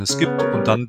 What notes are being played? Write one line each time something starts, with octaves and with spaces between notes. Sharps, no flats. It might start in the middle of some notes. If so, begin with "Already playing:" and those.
C#3
B3
B3 A#4 C#5
G3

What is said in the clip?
es gibt und dann